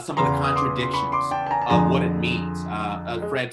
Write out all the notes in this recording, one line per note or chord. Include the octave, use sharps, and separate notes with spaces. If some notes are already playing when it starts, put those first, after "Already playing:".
E2 C#3 E3 A#5 C6
D#6
C6 D6
C6
B5 C#6
C6 D6
G5 A5
A5
G#5 A#5
A5
F2 D3 F3 G#3 G#5 A#5
G#3